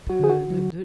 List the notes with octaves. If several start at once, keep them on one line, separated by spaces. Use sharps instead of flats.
F#4
D3 G#4
F#4
F#3